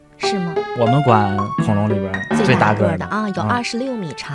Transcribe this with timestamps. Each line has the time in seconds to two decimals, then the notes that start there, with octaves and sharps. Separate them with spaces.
0.23 G4
0.56 G#4
0.86 F5
1.08 F#4
1.38 C#6
1.58 E3
1.90 G3
2.14 A#6
2.31 D#2
2.48 G1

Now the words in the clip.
是吗？我们管恐龙里边最大个儿的啊，有嗯二十六米长。